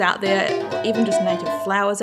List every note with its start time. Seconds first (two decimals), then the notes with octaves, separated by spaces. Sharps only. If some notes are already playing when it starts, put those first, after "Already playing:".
Already playing: G#2
0.25 A#3 F4 G4
0.48 F4 G4
0.60 G#2
0.71 E4 F#4
0.94 F3 E4 F#4
1.11 E4 F#4
1.28 G#2 D#4 F4
1.46 D4 E4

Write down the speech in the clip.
out there, or even just native flowers